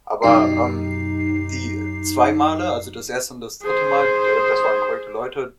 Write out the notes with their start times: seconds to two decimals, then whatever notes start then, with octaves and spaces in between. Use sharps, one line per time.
0.22 F#2 B2 F#3 D#4 G4 C7
3.62 G#4 C5